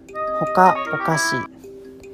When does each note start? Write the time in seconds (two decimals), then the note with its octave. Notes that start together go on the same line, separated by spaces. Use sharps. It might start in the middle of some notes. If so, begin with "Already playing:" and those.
0.15 D#5
0.63 D#5
0.75 C#5
0.86 A#4
1.00 G4
1.11 E4